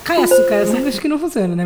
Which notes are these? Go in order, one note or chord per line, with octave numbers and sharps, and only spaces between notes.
F4
C5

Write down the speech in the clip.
Cai a sunga, sunga acho que não funciona, né?